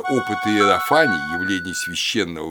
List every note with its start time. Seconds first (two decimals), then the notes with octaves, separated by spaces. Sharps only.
0.04 F#5 C#6
0.60 E6
0.93 F#6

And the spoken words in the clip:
опыт иерофаний, явлений священного